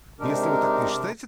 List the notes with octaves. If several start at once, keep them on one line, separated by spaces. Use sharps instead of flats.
C3 G#3 D4 D#4 G4 A#4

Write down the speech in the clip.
Если вы так не считаете,